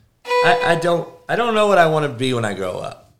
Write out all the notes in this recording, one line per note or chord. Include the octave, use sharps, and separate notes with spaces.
B4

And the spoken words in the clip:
I, I don't I don't know what I want to be when I grow up.